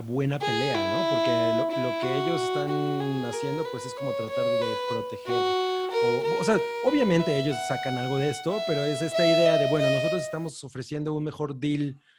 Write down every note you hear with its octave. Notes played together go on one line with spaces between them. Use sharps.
G#4
E4
E4
F#4
F#4
G#4
A#4
B4
C#5
C#5
B4
F#4
A#4
A#4
A#4
B4
E5
F#5
E5
E5
D#5
D#5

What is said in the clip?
buena pelea, ¿no? Porque lo, lo que ellos están haciendo, pues es como tratar de proteger. O, o sea, obviamente ellos sacan algo de esto, pero es esta idea de, bueno, nosotros estamos ofreciendo un mejor deal